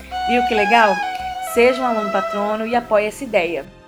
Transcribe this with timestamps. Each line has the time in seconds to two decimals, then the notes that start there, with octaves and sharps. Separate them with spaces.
0.12 F#5
0.58 G#5
1.02 F#5
1.46 E5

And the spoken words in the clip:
Viu que legal? Seja um aluno patrono e apoie essa ideia,